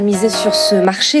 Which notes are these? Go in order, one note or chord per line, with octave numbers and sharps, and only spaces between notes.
F#3 E5
D#4 F#4 G#4 D5 E5 F5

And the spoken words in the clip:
miser sur ce marché.